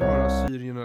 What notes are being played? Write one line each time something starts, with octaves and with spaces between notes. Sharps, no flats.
C2 C#5